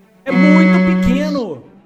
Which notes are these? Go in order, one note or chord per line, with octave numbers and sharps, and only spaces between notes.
F#3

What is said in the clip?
É muito pequeno.